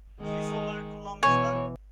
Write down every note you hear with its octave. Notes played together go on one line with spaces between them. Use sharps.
D#3 G#3
B2 E3 C#5 G#5